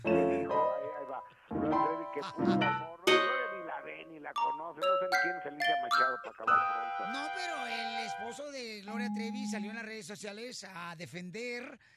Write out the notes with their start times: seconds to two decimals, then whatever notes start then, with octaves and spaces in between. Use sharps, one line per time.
0.05 F2 A3 C#4 F4 E7
0.49 C5 D5 D#5 B5
1.51 D#2 D#3
1.70 E4 D5 G5 B5 C6
2.38 A2 C3 D#3 G3 F4
2.61 A5 E6 F#6 A#6 D7 F#7
3.07 C5 C#5 D#5 F#5
4.36 A#5 D6
4.82 C#5 E6 F7
5.12 F#5 F6 G6 B6 C7
5.60 F5 A6 D7 G7
5.91 D6 E6 F6 G6
6.47 B4 F5 G5 D#6 E6 F#6
8.88 G#3